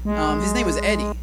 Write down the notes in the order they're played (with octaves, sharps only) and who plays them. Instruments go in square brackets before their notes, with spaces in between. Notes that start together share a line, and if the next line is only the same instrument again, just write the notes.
[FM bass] G#3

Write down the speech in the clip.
um, his name was Eddie,